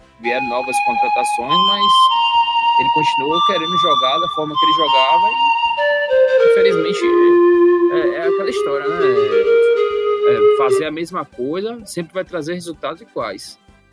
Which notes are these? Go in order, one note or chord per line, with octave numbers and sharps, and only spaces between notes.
G#5
C6
C6
A#5
D6
C6
A#5
D5
C5
C5
A#4
G#4
F4
G4
G#4
G#4
G4
G#4
A#4
A#4
G#4
G4